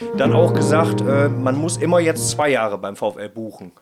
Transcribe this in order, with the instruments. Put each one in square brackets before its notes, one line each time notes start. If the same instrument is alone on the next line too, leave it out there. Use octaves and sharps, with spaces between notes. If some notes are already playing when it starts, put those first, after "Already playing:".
[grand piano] A#3
G#3
A#2 A#3
G3
G#2 G#3
A#2 A#3
A#2 A#3